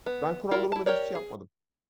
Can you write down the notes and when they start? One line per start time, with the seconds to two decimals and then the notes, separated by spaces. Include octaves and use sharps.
0.06 B3
0.51 E4 F4 A#4 D5
0.72 E4 A5
0.86 G4 A#4 C#5 D5
1.15 G#4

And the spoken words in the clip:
Ben kurallara uymadan hiçbir şey yapmadım.